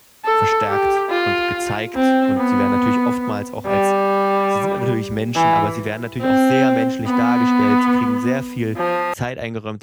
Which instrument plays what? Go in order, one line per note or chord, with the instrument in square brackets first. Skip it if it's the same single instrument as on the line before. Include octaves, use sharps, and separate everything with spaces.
[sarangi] A4
G4
F4
C4
B3
G3
E3
C4
B3
F3